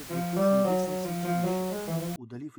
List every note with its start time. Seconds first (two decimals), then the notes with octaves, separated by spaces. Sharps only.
0.10 F3
0.36 G3
0.64 F#3
0.84 F#3
1.05 F3
1.25 F3
1.44 F#3
1.71 G#3
1.87 E3
1.99 F3